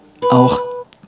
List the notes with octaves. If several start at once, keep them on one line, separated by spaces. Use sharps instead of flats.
B4 B5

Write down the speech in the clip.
auch